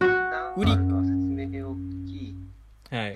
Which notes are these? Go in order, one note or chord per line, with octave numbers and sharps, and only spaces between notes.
F#4
F#2 C#4